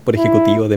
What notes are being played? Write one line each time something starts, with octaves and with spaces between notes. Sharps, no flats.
E4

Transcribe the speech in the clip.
por ejecutivos de